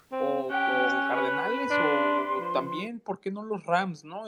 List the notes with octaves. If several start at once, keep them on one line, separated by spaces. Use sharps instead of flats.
C4
C#4 G4 G5 F#6
B4
D4 C6
F3